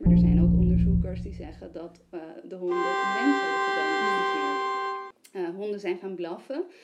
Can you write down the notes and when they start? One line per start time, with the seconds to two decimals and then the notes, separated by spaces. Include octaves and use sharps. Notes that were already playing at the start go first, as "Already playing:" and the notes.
0.05 D1 A#1 F3 D4
2.73 G4 C6